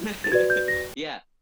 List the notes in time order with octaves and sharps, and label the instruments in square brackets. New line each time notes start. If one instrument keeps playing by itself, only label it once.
[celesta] A6
F#4 B4 D5 G#6
G6
A#6